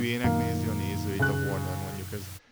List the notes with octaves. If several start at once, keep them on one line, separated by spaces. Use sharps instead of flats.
F#2 A#2 D#3 A#3
C#3 F#6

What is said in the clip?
hülyének nézi a nézőit a Warner mondjuk, ez,